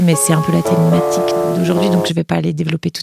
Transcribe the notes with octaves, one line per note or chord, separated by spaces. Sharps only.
G#4 C#5
A2 E4 D5 D#5
D3 F4 D#5 E5
G#2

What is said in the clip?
Mais c'est un peu la thématique d'aujourd'hui, donc je ne vais pas les développer tout